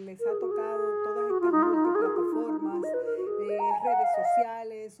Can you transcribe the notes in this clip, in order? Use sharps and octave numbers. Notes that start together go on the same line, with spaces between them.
A#4
G#4
F#4
G#4
F#4
F4
D#4
F4
D#4
F4
G#4
A#4
G#4
F4
D#4
D#4
D#4
F4
D#5
B4
A#4
F#4
G#4
D#5
A#5
G#5
G#5
F5
F#5
F5
D#5
F5